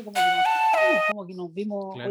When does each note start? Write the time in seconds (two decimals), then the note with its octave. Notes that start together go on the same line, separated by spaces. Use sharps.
0.16 F#5
0.45 A5
0.74 E5
0.78 D#5